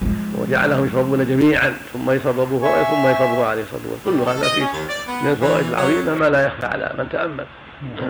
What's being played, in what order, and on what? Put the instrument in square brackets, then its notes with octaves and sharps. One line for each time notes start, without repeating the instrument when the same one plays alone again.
[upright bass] F3 G#3
[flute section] E5 G#5 C#6
[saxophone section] G3
A4
D#5
C#4
D#2
D5
B3
E3
F#3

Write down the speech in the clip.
وجعلهم يشربون جميعا. ثم يشرب أبو هريرة ثم يشربه عليه الصلاة والسلام. كل هذا فيه من الفوائد العظيمة ما لا يخفى على من تأمل.